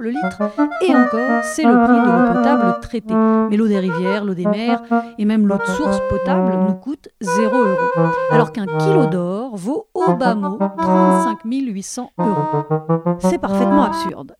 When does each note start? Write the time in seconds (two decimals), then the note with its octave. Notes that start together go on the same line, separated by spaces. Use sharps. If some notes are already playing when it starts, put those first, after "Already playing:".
0.15 F#5
0.23 F#3 F5
0.40 G#3 D5
0.57 D4 E5
0.71 F5
0.75 E5
0.89 C4
0.92 B3 D#5
1.05 D5
1.17 D#5
1.28 A#3
1.64 A#3
1.72 B3
1.79 A#3
1.88 B3
1.95 A#3 A#4
2.03 B3
2.06 B4
2.10 A#3
2.16 B3 C5
2.24 A#3 C#5
2.34 B3 D5
2.42 A#3
2.50 B3
2.57 A#3
3.04 A3
3.74 C5
3.88 A#4
3.92 B4
4.05 B4
4.09 A#4
4.45 G#3
4.68 A#3
4.91 A#3
5.50 G3
5.59 A#4
5.68 F#3
5.73 B4
5.85 G3 C5
6.20 F#3
7.27 B4
7.38 C5
7.52 B4
7.64 C5
7.77 B4
7.91 C5
7.97 E3
8.04 B4
8.17 C5
8.29 D#3 B4
8.67 D#3 A#4
10.00 E4
10.07 F3 F4
10.25 F#3 D#4
10.42 D4
10.60 G3 D#4
10.77 F#3 E4
10.86 D#4
10.93 E4
12.19 F3 D#4
12.36 D3
12.53 D3
12.71 D#3
12.89 E3
13.06 F3
13.24 F#3
13.41 G3
13.58 F4
13.70 E4
13.80 D#4
13.90 E4